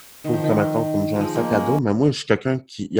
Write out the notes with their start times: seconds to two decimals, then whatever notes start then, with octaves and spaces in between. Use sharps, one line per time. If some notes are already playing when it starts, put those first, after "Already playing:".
0.24 D#3
0.34 F3
0.44 D#3
1.16 F3 G#3
1.36 A#3
1.52 G#3 C#4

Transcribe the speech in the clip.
pour, comme, mettons, comme j'ai un sac à dos, mais moi, je suis quelqu'un qui